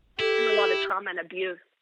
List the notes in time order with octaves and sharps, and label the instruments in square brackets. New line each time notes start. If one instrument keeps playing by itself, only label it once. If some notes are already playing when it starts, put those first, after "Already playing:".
[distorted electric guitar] E4 [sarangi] G4 [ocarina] A4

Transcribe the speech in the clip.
in a lot of trauma and abuse,